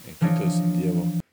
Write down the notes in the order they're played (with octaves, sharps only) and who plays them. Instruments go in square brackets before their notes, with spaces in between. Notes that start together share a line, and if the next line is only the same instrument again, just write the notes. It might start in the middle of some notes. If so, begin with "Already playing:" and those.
[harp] E3 F3 D4 F4 C#5 D#5